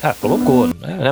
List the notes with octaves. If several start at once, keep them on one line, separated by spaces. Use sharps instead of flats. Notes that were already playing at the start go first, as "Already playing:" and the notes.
B3
D4
B3